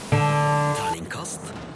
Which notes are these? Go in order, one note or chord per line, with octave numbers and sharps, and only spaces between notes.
D3